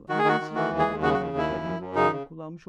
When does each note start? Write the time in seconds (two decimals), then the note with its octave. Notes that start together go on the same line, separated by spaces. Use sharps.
0.09 D#3 F#4
0.19 G#4
0.24 D#3 F#4
0.40 D#3
0.55 E3 F#4
0.71 D#2
0.79 G#4
0.86 D#2
1.02 C#3 F#4
1.14 F#4
1.18 D#2
1.33 D#2 E4
1.49 F#2
1.64 F#2
1.80 F#2
1.95 C#3 D#4
2.12 C#3